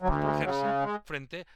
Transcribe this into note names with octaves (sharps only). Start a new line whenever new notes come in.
D2 F#3
G#3
C#3 F#3
G#3
G#3